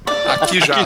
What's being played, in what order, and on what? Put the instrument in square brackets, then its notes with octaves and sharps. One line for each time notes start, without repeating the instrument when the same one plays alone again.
[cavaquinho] D5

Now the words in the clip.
Aqui já.